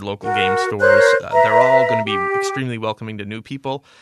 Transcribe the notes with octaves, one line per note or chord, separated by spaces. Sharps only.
F#4 A#4
A#4 C5 C#5 F#6
B4 E5 A#5
G4